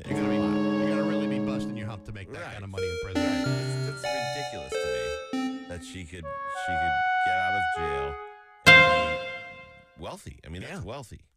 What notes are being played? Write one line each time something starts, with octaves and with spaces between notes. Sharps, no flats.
G#2 D3 C#5
A#4
C4 D4 D5
C3 F6
D5 F#5 G#5
A4 C5
C4
C#5
F#5
G#4
C5 F5